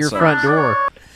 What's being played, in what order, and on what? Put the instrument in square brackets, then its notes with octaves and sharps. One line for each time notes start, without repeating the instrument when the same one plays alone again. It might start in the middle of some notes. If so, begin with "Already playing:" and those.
[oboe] E4
D4
D5
C#5